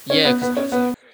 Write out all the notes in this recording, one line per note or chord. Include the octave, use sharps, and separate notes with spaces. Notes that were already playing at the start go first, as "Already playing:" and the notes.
C#4
B3
B3
C#4
B3